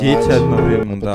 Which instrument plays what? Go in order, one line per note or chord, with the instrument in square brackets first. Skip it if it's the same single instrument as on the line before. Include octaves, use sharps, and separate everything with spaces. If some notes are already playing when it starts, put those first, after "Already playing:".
[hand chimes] G#4 A5 [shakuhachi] A#4
[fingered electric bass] E2 C3
[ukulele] C#4 F4 A4 [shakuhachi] A#4